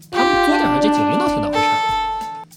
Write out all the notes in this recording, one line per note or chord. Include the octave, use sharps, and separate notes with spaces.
F4 G4
D4
D4
A4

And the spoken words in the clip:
他们桌顶上这几个领导挺当回事儿的。